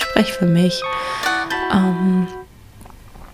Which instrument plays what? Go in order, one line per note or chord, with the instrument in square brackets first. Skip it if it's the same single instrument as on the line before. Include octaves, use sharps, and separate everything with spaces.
[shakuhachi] C5 [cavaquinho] E5
[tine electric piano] A5 C#6 D#6
[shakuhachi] E4 [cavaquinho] D5 F#5
[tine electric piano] F#4 B5 G6 [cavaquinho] A5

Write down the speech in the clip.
spreche für mich, ähm,